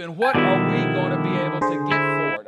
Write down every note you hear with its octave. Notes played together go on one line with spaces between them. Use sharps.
G5 G#5
B2 D3 D#3 F3 G3 E4
D3 G#4 C5
E4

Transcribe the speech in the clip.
And what are we going to be able to get for it?